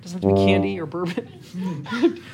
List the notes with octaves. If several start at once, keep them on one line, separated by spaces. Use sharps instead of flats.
G2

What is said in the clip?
Doesn't have to be candy or bourbon.